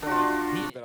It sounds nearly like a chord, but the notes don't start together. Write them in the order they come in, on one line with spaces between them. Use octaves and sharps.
D4 F#4 F4